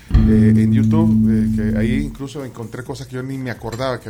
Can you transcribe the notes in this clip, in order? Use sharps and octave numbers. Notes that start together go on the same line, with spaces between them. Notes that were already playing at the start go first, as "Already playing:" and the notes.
F1 A2